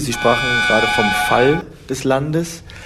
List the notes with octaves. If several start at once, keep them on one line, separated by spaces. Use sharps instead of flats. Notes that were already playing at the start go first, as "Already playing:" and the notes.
F#5 G#5 D6